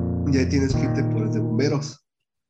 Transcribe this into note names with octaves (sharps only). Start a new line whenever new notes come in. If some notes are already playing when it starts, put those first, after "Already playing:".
Already playing: F2 A#2
C3
A#2 D#3